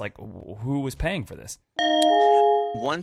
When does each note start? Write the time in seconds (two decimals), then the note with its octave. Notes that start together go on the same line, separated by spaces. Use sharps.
1.79 D#4 F5
2.10 G#4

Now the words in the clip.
like, who was paying for this? One